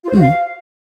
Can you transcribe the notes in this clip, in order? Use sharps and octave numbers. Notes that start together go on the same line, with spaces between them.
F4
C5
F#4
F5